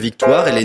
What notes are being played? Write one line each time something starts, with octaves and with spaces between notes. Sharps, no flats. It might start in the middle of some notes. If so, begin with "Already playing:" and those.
G#4 B4 C5 E5 G#5